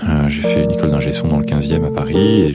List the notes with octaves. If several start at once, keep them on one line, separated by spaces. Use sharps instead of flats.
A3
F3 A#4 D5
C3
A3
C3 A4
D4 G4 A#4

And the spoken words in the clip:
j'ai fait une école d'ingé son dans le 15e à Paris et